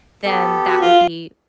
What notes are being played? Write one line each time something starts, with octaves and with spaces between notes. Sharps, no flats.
B3 G4 A4
F#4
F4